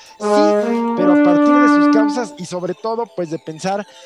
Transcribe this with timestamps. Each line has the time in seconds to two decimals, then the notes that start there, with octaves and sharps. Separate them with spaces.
0.21 G#3
0.63 A#3
0.99 D4